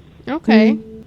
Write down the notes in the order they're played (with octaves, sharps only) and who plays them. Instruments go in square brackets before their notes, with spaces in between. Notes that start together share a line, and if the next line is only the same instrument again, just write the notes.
[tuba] A3